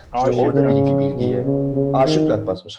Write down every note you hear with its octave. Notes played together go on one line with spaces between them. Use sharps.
B2
C#3
B2
C#3
C#3
D#3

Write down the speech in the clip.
İşte arşiv orada bir iki bilgiye. Arşiv plak basmış.